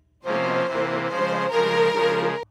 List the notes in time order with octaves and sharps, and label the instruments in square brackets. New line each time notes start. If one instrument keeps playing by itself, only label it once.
[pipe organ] C3 F3 A#3 C#4 [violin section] C5
[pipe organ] C3 E3 A#3
[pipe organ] C#3 F3 G#3 [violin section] C5
[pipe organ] C#3 F3 G#3 [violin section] A#4
[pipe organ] C#3 F3 G#3